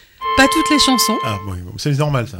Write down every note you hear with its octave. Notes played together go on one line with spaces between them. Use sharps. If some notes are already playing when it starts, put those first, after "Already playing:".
A4 C6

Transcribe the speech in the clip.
Pas toutes les chansons. Ah bon, c'est normal ça.